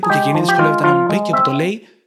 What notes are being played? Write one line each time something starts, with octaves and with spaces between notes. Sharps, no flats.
G#4
G#3 G4
F3
G4
G#3 F4
F3 F4
G#3
C4 E5